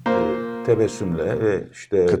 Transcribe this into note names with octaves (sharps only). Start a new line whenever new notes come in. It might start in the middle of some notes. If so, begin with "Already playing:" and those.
A#2 A#3 C5